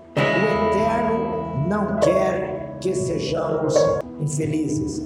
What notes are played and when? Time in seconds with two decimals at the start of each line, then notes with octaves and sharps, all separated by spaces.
0.17 C#2 C#3 E3 G#3 E4 C#5
1.98 E5
2.02 C#5
3.51 A#4
3.64 C5
3.76 C#5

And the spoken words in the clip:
o Eterno não quer que sejamos infelizes.